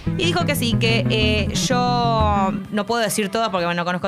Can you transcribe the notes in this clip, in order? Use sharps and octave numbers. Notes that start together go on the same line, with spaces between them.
G#2 E3
G#2 E3
G#2 E3
G#2
B2 G#3
F#3
B2
G#3
B2 A3
E2 B3
C#3 A3
G#3
C#3 F#3
E3
C#3 F#3
C#3
C#3
E2
G#3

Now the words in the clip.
Y dijo que sí, que eh, yo no puedo decir todo porque bueno, no conozco